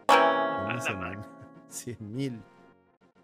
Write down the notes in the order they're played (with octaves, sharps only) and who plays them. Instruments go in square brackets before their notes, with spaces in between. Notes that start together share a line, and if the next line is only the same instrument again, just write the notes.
[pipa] C3 E3 A#3 C#4